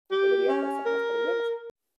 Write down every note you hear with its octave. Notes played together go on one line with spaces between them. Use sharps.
G4
C#4
A#4